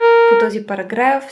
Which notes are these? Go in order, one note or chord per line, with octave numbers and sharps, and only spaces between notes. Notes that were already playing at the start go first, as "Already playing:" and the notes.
Already playing: A#4